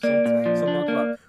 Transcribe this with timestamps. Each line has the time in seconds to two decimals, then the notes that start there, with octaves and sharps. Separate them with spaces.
0.03 A#3 D5
0.26 A#2
0.45 F3
0.68 D4
0.88 A#3